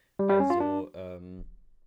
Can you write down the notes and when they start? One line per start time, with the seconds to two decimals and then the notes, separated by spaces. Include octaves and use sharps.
0.19 G3
0.30 G3
0.40 C#4
0.50 F4
0.60 D4